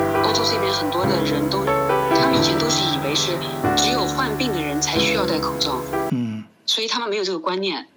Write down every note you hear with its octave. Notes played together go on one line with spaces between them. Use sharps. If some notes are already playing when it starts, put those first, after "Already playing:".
Already playing: G1 G2 E3 E4 G4
G4 B4
C#2 C#3 E3
A4 C#5
G4 B4
E4 G4
E1 E2 D3
D2 D3 D4 F#4
C#2 C#3 E3
E4 G4